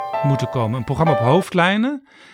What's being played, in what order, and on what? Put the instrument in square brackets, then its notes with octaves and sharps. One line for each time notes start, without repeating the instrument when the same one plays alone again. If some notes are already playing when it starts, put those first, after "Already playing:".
Already playing: [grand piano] D5 G5 C6
E5 A5
D5 G5